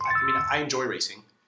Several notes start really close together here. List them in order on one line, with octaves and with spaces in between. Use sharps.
C6 C#7 A6 E6